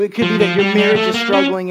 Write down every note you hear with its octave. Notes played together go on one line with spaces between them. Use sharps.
F3
F3
G3
G3
A3
A#3
C#4